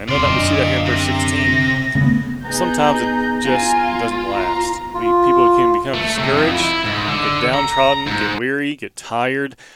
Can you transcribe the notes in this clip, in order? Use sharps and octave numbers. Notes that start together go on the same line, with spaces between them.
E1 C3 D5 F5 C6
F#2 D3 D#5
C3 A#6
C#3 A3 B3
B3 D#4 G#4 A#5 G6
F4 G#5
A#5
F4
A3
C3
F2
E4
G#2
D3
A#5
G#2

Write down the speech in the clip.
I know that we see that here in verse 16, but sometimes it just doesn't last. We people can become discouraged get downtrodden, get weary, get tired,